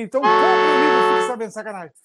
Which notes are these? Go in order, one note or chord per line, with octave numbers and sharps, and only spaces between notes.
F#3 A4 C#6